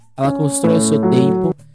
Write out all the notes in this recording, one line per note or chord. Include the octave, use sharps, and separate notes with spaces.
C#4
A2
F#3